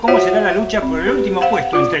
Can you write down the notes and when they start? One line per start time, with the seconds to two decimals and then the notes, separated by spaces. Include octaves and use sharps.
0.08 F4 F#4 C5 C#5 E5 F#5
0.50 E5
0.82 C4
1.07 G4 B4
1.41 C5 F5 F#5
1.73 F4 D5 D6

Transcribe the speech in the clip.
cómo será la lucha por el último puesto entre